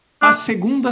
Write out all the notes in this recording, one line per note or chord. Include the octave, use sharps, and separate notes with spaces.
D4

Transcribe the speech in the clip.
a segunda